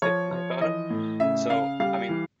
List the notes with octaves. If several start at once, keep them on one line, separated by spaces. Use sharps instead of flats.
F3 C#5
F3
E3 D#5
A2
C#3 E5
C#3 F5
G3 F5
E3